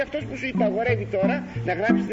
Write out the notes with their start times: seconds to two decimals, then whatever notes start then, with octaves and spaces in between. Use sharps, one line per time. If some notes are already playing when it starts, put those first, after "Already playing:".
0.21 A2
0.55 F#3 B3
0.89 A2
1.23 F#3 B3
1.56 A#2
1.89 G3 B3 E4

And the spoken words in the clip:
αυτός που σου υπαγορεύει τώρα να γράψει την